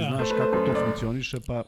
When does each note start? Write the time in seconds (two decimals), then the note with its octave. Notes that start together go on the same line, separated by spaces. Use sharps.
0.19 A3 C5
0.30 B4
0.35 A3
0.41 C5
0.52 F#2 C5
0.69 F#1
0.75 D5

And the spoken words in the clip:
i znaš kako to funkcioniše, pa...